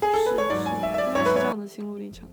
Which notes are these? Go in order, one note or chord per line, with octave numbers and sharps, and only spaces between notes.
G#4
A4
B4
C#5
G#2 F#3 D5
G#5
E5
E5
D5
G#2 F#3 C#5
B4
C#5